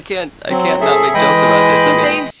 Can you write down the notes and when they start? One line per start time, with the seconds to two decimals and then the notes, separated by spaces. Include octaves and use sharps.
0.50 F#3 C4
0.81 G#4 A4 E5
1.14 E3 G#3 D#5 G5 B5 D#6